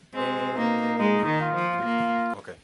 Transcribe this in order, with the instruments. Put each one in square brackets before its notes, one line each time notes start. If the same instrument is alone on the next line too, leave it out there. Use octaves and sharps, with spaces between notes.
[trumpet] G#3 [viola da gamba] C4
[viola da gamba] A#3 [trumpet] D#4
[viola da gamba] G#3 [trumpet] D#4
[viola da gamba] D#3
[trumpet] F4
[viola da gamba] F3
A#3